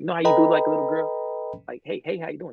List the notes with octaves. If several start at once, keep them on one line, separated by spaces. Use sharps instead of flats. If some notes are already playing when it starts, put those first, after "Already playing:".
A4 B4 D#5 G5 A#5 B5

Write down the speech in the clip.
You know how you do like a little girl? Like, hey, hey, how you doing?